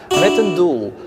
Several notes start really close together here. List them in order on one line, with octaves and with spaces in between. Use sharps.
F#4 D4 E4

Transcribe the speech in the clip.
met een doel,